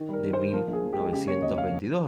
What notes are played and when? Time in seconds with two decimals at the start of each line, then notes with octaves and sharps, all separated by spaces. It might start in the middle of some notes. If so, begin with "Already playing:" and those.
Already playing: D#3
0.09 G3 A#4
0.23 D#3
0.33 C5
0.39 D#3
0.53 F3 A#4
0.68 A#1
0.73 G#4
0.83 F3
0.93 G4
0.98 G#3
1.13 C#3 G4
1.27 A#3 C#5
1.42 D#2 D#5
1.57 C#3 F5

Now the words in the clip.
de 1922,